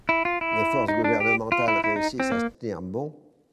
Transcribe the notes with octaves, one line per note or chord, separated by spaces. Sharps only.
E4
F4
E4
D#4
D4
G4
F4
E4
E4
D#4
C4
A#3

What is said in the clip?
Les forces gouvernementales réussissent à se tenir bon,